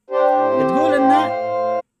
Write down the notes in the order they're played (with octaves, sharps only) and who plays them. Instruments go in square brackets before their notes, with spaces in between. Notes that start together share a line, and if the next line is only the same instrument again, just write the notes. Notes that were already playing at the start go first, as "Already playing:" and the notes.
[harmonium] D4 G4 C5
A2
C4
A2
A2
G5
A2 C5 F5
A2
A2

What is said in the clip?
تقول إنه